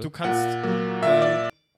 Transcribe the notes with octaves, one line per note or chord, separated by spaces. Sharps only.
A#2 F#5
F#3 A#3
A#2 E5
D5